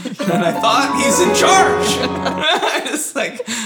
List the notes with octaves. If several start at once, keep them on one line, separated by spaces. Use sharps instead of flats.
D5
F#3 F5
C#3
A5
C#3
C#3 C#6
B5
F2
C#5
F#3 B4
F#3 G#4
F#3 F#4
F2 G#4
F#3
C#3
F#3
F#3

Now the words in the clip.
and I thought he's in charge. it's like